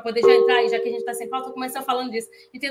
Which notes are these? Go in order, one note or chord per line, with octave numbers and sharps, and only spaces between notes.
G4 A#4